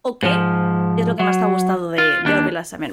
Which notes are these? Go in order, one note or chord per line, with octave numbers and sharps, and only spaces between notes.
G#2 F3
F#3
F4
D#2 D4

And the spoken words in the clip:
¿O qué es lo que más te ha gustado de, de Orville Summer?